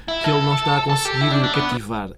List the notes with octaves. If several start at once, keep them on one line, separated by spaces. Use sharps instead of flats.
E4
A4
A4
G4
E4
D4
D4
B3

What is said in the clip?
que ele não está a conseguir cativar.